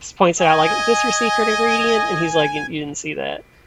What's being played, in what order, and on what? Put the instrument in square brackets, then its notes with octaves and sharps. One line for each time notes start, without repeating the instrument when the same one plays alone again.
[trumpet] D#5 [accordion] G#5